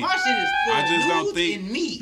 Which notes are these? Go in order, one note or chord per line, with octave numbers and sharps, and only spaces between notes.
F#5
G5
G#5
A5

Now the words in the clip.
My shit is full I of just don't think- and me.